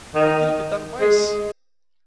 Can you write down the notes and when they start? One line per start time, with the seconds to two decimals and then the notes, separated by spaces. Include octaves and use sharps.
0.15 D#3
1.00 G#3